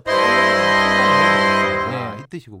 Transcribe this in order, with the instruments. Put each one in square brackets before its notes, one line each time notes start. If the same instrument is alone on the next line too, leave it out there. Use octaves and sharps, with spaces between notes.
[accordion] G2 E4 C5 D#5 C6